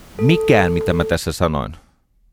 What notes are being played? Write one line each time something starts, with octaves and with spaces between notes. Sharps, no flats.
A4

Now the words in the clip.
mikään, mitä mä tässä sanoin,